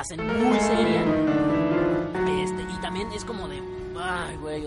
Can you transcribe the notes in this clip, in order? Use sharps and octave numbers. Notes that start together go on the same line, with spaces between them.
A3 A4
A#3 A#4
A3 A4
G#3 G#4
A3 A4
F4
E3 E4
D#3 D#4
D3 D4
E3 E4
F3 F4
F#3 F#4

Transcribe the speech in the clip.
hacen muy seria. Este, y también es como de, ay, güey,